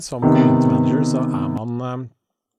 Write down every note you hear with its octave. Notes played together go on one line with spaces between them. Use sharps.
C3 D#3 B3 D#4